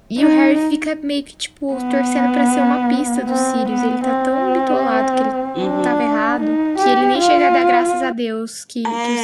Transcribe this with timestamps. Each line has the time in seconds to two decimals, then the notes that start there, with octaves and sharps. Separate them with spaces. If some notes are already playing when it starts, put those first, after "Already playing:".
0.18 D#4
1.73 B3
3.29 C4
3.68 B3
4.07 C4
5.63 D4
6.40 D#4
6.79 G4
7.18 F4